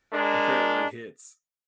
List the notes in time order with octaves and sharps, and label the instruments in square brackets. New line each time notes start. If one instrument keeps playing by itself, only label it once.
[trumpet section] G#3 D4 A#4